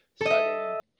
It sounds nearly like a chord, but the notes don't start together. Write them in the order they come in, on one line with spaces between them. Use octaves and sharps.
A4 D#5 E5